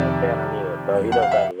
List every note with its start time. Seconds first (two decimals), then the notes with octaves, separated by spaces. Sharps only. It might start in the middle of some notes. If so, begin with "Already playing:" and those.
Already playing: F2 C3 D#3 D5 E5
1.12 F#5
1.22 F5
1.31 E5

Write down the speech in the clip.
at Santa Anita, so he does have his